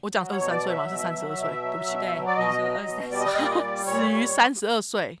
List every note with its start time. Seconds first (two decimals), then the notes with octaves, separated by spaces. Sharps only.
0.14 F#3
0.32 C#5
0.38 B2
0.50 D5
0.63 F#3
0.69 E5
0.87 B2
1.13 F#3
1.37 B2
1.63 F#3
1.87 B2
2.12 F#3
2.27 D5
2.37 B2 D#5
2.62 F#3
2.87 B2
3.11 G3 D5
3.20 D#5
3.28 D5
3.35 A#2 D#5
3.43 D5
3.51 D#5
3.58 G3 D5
3.86 A#2 C#5
4.12 G3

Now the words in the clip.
我讲二十三岁吗？是三十二岁，对不起。对，你说二十三岁，死于三十二岁。